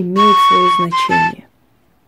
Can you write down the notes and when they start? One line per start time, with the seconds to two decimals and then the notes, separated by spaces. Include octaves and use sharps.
0.17 C#6
0.92 C6
1.10 A5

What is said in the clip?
имеет свое значение.